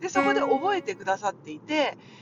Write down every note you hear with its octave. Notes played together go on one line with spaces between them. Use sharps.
C#4